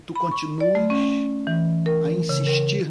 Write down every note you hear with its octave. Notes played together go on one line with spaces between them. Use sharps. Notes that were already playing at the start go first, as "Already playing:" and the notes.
B5
C#6
D5
A3
C#4
E3
A#4
C#3
A#4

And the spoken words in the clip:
tu continues a insistir